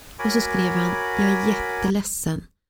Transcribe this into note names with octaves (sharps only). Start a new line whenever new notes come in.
F#4 A#4 C#5 G#5 B5 D6